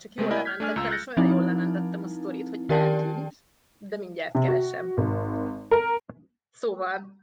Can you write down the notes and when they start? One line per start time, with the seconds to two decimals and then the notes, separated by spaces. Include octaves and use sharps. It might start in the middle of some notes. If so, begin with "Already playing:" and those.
0.18 C3 G#3 A3 B3 C4
0.31 E4 A#4 D5 D#5 G#5 B5
0.45 F6 G6 G#6 B6
0.60 A3 D4 G#5 F6
0.76 C#2 F4 A#5 E6
0.91 F#6 G6 A6 A#6 C#7
1.17 F3 C4 D#4 E4
2.69 D#3 G4 A#4 D5 G5 A5
4.35 C3
4.48 F#4
4.97 G#1
5.71 A#4